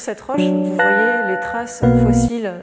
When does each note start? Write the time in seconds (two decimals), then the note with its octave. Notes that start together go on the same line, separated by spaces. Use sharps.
0.34 F#3 D4
0.79 B4 F5 A5 F#6 A#6
1.82 B1 B2 A#3 B3 B4 F5